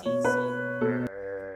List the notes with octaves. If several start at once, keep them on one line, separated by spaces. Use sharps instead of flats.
B2 C#5
B4
B2 A4